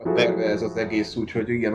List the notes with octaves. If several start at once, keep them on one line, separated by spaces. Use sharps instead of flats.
F3 F#3 E4 F#4 G#4 A4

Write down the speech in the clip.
a terve ez az egész, úgyhogy igen,